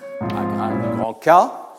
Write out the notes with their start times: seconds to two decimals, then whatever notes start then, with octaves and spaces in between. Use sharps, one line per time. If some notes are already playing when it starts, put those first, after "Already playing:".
Already playing: C#5
0.21 G#2 F3 C4 F4
0.69 A#2 G3 C#4 E4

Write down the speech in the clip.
à grand K,